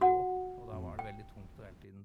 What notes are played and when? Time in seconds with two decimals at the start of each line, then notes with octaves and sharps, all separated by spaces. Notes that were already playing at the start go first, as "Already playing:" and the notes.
0.01 F#4 F#5
0.99 G5